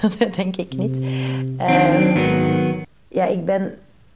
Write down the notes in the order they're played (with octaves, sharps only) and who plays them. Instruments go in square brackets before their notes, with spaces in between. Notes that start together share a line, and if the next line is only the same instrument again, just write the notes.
[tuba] C3
[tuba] D#3 [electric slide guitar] C4 D4
[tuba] G#1 [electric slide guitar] D#3 F#3 B3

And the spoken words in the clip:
dat denk ik niet. Um, ja, ik ben